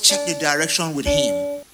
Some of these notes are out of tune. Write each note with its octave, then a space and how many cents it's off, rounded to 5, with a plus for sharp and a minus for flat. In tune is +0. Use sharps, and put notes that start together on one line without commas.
D4 -25
D4 -40